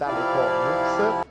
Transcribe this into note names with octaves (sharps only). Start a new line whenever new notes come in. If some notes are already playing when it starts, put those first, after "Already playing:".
C3 F3 C4 E4 D5 F5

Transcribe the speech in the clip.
Ale Comics,